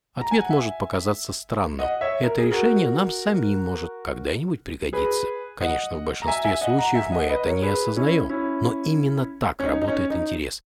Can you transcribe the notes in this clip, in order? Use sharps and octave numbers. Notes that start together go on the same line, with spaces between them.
A#5
G#5
F#5
E5 G#5
D#5 F#5
C#5 E5
A#4
G#4
F#4 A#4
G#4 B4
D#5 F#5
A#5
E5 G#5
E5 G#5
D#5 F#5
F#5 A#5
E5 G#5
D#5 F#5
B4 D#5
A#4 C#5
G#4 B4
C#4 E4
C#4 E4
C#4
D#4
D#4
C#4
D#4